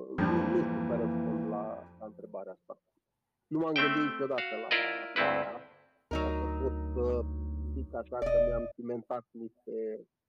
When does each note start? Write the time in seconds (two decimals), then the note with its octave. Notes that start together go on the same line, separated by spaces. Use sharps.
0.18 F2 G#2 E3 F3 G3 A#3
3.76 A3 C4 E5 G5
4.38 F#4 F5
4.71 E4 F4 A#4 D5 D#5
5.16 D2 G2 C4 E4 B4
6.11 D2 F#3 D#4 A#4
8.22 E1 D5 D#5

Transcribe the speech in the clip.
nu, nu știu să răspund la, la întrebarea asta. Nu m-am gândit niciodată la, la ea, ca să pot să zic așa că mi-am cimentat niște